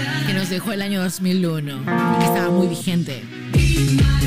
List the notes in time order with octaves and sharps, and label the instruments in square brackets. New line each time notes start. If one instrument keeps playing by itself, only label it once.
[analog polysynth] F3 A#3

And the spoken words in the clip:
que nos dejó el año 2001 y que estaba muy vigente.